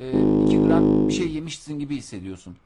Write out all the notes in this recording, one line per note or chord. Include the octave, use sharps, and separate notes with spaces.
G#1